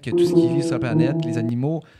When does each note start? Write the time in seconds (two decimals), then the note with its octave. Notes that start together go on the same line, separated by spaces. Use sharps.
0.12 F3
0.26 F3
0.33 E3
0.90 D#3
0.95 E3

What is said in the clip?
que tout ce qui vit sur la planète, les animaux.